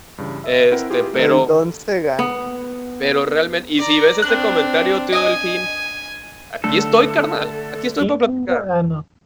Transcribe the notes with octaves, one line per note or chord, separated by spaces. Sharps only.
G2 C#3 E3
D#5 E5
C4 E4 A#4 F#5
E4 F4 G4 G#4
A3 D#4 A4
D3
B3
D5 A#5
C4 D4 F#6
D#5 G#5
D3 A3 A4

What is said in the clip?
Este, pero... El se gana. Pero realmente, y si ves este comentario, tío Delfín, aquí estoy, carnal. Aquí estoy para platicar.